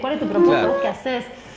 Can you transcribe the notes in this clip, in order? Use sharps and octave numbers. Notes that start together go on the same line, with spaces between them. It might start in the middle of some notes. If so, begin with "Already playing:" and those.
D#4
F4
C#5